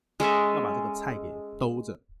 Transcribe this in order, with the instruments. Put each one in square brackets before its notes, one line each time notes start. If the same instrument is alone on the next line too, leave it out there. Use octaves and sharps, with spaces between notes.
[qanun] G#3 C#4 A4 E5